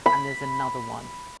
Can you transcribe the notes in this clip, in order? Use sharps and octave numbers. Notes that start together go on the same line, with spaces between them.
B5